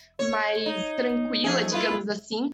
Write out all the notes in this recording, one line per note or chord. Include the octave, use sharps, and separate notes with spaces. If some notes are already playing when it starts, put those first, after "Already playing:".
C#5
D#4
F3 A3 G#4
E4 F4 B4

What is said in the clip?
mais tranquila, digamos assim.